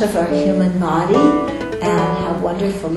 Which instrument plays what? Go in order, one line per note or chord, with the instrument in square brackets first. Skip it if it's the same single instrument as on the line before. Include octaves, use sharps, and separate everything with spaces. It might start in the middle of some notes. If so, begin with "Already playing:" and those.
Already playing: [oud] G#3
[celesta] D4 A4 D5
[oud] E3 [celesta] A4 D5 F#5 B5 D6
[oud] C#4
B3
A3
G#3
[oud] F#3 [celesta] A4 D5 F#5 B5 D6